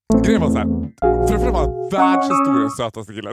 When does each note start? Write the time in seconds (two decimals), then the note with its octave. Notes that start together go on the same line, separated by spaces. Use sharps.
0.10 A1 A3 C4
0.38 E2
1.02 A#1 F#4 G#4 F5
1.98 C#4 D#5 F#5 C#6
2.30 C#6 D#6 E6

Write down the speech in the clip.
grejen var så här, för det första var han världshistoriens sötaste kille.